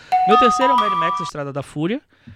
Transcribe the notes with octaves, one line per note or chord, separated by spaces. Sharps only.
F#5
D#6
B5
D6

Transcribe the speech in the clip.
Meu terceiro é o Mad Max Estrada da Fúria,